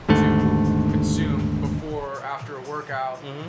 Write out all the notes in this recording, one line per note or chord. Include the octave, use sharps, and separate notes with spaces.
D#2 G#2 D3 A3